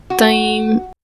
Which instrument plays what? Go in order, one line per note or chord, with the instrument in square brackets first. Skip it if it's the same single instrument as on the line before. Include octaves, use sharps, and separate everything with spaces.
[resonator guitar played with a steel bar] F#4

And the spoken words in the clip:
tem